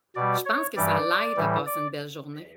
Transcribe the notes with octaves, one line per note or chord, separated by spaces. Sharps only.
B2 G3 D5
C#5
G2 E3 G3 D5
A2 E3 G3
D5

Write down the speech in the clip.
je pense que ça l'aide à passer une belle journée.